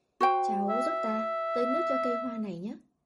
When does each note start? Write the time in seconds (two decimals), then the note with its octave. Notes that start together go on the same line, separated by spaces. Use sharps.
0.21 F#4 C5 G5
0.70 E5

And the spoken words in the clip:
Cháu giúp ta, tưới nước cho cây hoa này nhé.